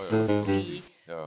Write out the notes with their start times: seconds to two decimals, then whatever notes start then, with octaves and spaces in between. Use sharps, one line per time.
0.11 A2
0.28 G#2
0.46 G2